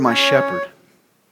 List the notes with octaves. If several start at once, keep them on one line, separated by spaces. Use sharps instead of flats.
C#4 C#5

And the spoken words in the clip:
my shepherd.